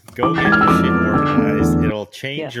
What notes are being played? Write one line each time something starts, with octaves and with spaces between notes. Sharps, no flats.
E3 D6
A6
G#3 G#6
F6
E6
F2 D6
B3
D3 E6
A3
E2